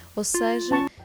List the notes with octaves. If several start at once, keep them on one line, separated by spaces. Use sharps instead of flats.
F4
C#4 A5 C#6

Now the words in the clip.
Ou seja,